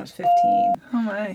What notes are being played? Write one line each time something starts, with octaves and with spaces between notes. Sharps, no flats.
F5